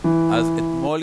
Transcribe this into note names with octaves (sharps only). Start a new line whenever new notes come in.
E3